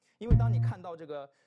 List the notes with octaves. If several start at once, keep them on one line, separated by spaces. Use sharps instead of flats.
A#2